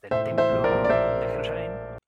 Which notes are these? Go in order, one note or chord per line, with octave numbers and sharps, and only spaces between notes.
A2 C5 E5
E3
C5 E5
A#1
A#4 D5
A#1
D5
A#1 C5 E5